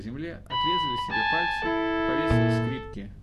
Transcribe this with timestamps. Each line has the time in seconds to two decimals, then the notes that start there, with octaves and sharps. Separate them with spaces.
0.51 B5
1.10 G#5 A5
1.64 E4 A4
2.30 A#2